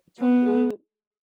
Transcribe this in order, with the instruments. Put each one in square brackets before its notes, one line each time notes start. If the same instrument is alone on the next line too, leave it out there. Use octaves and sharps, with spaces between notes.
[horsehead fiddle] B3